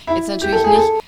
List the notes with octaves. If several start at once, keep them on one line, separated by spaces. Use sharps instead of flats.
E4
G4
A4
G#4
A4